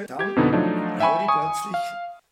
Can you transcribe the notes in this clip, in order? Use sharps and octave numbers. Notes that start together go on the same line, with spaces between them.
G4 G#6
F2 B2 D3 B3 D#4
F3 F#3 A3 D4 D#4
E5 G5 G#5 B5 C#6
G#5 C#6 D#6
F5